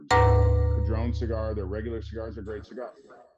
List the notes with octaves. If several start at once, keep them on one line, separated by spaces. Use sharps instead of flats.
D2 G#2 B4 A#5 D6 A#6